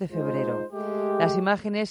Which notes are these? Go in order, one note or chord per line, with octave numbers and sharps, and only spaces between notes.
G#3 D#4 F4 C5
G#3 A3 G4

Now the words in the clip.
de febrero. Las imágenes